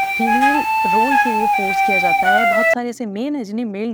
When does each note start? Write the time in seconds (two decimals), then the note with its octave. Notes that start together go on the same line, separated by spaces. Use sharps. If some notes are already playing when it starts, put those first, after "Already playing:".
Already playing: G5
0.27 G#5
0.41 G#5
0.54 A5
1.12 G#5
1.25 A5
1.40 G#5
1.54 G5
2.24 F#5
2.38 F5
2.52 E5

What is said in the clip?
फीमेल रोल के लिए फोर्स किया जाता है। बहुत सारे ऐसे मेन है जिन्हें मेल